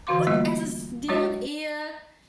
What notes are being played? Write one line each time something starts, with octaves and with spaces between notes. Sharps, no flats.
D3 E3 F#4 F5 C6 D6
G3 A3 A#3 F4 D#5
F#3 G#3 D4 F#4 C#5 D#5